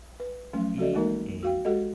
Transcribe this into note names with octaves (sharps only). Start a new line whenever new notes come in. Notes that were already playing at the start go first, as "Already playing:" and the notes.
B4
F3 F#3 A3 C#4
F3 F#4 A4 D5 D#5
E3 G#3 A#3 D#4 A#4 A#5
F#4 F5 G5
G#3 F#4 G4 A4 D#5